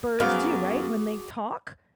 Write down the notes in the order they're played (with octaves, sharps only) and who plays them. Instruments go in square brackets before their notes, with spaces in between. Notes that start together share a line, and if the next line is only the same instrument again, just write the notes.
[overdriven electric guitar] F#2 [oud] B3 [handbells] F#4 G#4 D6 [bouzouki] F5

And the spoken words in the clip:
birds do, right? When they talk,